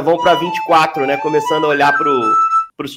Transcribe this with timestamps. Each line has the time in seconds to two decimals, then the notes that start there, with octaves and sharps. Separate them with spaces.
0.17 B5
0.41 B5
0.46 A5
0.67 G5
0.93 G5
1.18 A5
1.44 B5
1.70 G6
1.95 E6
2.20 E6
2.49 E6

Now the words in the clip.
vamos para 24, né? Começando a olhar para os